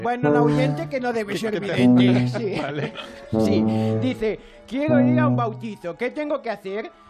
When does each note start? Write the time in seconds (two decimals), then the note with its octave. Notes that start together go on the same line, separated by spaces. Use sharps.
0.23 D3
1.77 B2
3.32 A2
3.45 G2
3.57 A2
4.88 B2